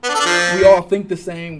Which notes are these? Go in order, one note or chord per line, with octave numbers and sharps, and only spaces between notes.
B3
D4
A4
D4
F3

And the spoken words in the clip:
we all think the same.